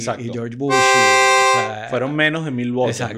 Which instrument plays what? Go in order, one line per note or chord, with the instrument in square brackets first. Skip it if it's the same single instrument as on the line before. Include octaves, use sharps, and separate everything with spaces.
[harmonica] G4 C5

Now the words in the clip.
George Bush, y, o sea, Fueron menos de mil votos Exacto.